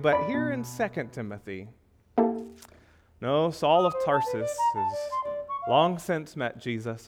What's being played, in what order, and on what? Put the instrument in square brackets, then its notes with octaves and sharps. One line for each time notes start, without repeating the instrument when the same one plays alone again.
[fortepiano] D5 B5
B2
[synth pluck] A#3 E4 G4 A4
[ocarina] D#6
C5
A5
B4
D5
A#5
A5
D5
C6
D5
C#6
F5